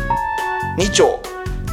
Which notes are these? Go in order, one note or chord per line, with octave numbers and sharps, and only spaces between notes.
A5 A#5